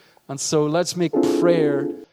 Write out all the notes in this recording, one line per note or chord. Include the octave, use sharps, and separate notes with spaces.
C4 D4 E4 F4 G#4 A4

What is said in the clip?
And so let's make prayer